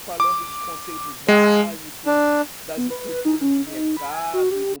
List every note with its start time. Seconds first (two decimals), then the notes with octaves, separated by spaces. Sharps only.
0.20 D6
1.28 G#3
2.06 D4
2.77 B3
2.90 B4
3.25 D#4
3.41 C#4
3.67 D#4
3.97 B5
4.12 G#5
4.34 F#4
4.51 G4